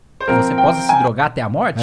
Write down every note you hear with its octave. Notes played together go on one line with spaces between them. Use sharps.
C5
F3 C4 A#4
G5
G#5